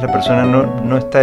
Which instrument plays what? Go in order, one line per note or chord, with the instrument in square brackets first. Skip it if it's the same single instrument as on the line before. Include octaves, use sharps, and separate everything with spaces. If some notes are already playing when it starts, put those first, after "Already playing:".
Already playing: [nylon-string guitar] A3
F#5
C#4
E5
B2
D#5
A3 C#5
C#4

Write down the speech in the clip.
la persona no, no está